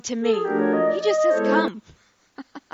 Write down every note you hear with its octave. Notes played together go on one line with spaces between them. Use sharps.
A4
G#4
F3 A3 D4 F#4 G4 A#4
C#5
D#5
D5
D#5
D#5
G#3 B3 E4 A4 C5 C#5
C5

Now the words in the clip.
to me. He just says, Come.